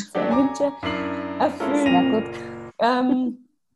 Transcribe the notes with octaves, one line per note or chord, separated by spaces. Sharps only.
F#3 A3 D4 F#4 G4 D5
C#5 G#5 A#5 D6
F#2 D4 E4 A#4 C7 F#7
G#3 C#4 E4 F4 A4 A#4
F#1 A#2 A#3 A#6 D#7 F7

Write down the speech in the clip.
zwei Wünsche, erfüllen ähm,